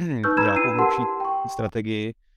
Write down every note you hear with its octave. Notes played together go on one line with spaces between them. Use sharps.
D#4 B4 C#6 E6 F6 G6
B4 A#5 B5 E6 G#6 E7
D4 E4 E6 C7 D#7
G4 A#4 F#5 A5 C6
G5 C#6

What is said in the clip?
nějakou hlubší strategii,